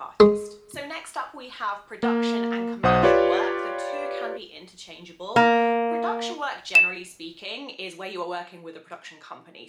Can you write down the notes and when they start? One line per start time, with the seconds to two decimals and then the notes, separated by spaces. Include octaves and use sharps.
0.20 G#3
2.03 A#3
2.83 B1 C5 F#5 D#6
3.03 F4 G4 B4 C#5 D5
5.36 A#3
6.75 E7